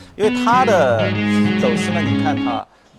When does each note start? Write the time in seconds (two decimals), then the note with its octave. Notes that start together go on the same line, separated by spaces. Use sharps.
0.24 B3
0.54 G#2 F#3
0.85 G#2
0.99 F#3
1.15 G#3
1.46 F#3
1.61 F#3
1.76 F#3
1.92 G#3
2.07 G#2 C#4
2.37 C#4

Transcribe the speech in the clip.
因为它的走势呢，你看它，